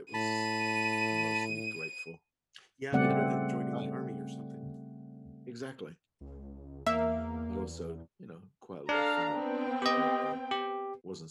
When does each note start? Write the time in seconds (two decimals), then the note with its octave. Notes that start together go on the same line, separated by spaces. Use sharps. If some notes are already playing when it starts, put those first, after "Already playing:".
0.14 A2 A5 B5 D#7
2.92 C#3 G3 A3 C4 D5 F#5
6.21 C#2
6.87 E2 A#3 E5
8.89 D4 A4 F5 A#5
9.34 B3 C4 G5
9.82 G4 D#5
10.51 G4